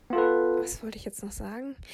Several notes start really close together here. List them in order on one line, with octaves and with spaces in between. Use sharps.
B3 F4 A4 B4